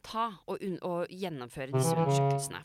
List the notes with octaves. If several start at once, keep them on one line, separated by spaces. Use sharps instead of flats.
C3
E3
E3
C#3